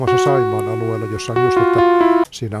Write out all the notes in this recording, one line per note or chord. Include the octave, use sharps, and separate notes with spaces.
F#4
F#4
F4
F4
E4